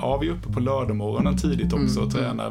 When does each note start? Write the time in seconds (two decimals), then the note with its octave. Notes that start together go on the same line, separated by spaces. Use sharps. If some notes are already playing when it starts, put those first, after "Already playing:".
Already playing: F#3
0.11 G#1
0.48 G#2
0.87 G#2
1.19 G#3
1.24 C2 F#3
1.44 F3
1.62 C2 F3
1.82 G#3
2.00 C3